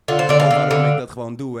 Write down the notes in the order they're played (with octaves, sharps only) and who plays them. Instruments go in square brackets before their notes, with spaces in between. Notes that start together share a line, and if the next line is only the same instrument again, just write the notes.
[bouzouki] D3 F4
C5
D3 D5
F5
D3
D3